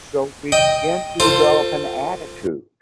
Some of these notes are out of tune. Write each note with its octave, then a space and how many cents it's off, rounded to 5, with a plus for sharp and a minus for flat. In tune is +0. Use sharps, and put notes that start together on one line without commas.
D#5 +0 G5 +0
F4 +0 A4 +30 C5 +0